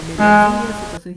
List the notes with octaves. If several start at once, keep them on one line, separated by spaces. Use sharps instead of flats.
G#3